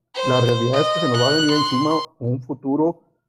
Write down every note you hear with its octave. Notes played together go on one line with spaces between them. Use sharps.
C5
D#5
F#6
C6